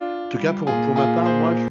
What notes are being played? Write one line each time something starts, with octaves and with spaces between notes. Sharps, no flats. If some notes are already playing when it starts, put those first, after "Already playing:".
Already playing: D4 F4
G3
A#2 F4 G#4
F4 G#4
G#4 C5